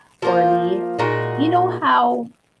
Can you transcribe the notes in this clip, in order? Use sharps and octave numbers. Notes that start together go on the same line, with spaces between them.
F3 A#3 F4 C5
A#2 G#3 D#4 F#4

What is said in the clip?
Orly. You know how